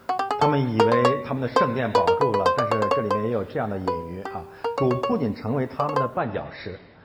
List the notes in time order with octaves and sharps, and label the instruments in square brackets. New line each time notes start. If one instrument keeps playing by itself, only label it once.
[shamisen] F#4
G4
G#4
A4
A#4
C5
C#5
C5
B4
A#4
B4
B4
C5
D5
C#5
C5
C#5
C5
B4
G4
A#4
C#5
C#5
C#5
D5
C#5
C5